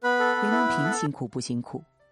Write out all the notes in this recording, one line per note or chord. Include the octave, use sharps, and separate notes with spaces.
B3 B4 B5
A4
B3
E4
B3
A4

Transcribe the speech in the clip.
袁隆平辛苦不辛苦？